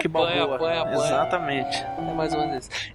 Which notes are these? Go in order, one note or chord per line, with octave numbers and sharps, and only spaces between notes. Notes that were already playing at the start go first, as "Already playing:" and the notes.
B2 B4
B2 E5
E5
B2
F#5
F5
C#4 F#5
G5
E3 F#5
F5
F#5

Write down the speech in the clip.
Apanha, balboa. apanha, apanha. Exatamente. É mais ou menos isso.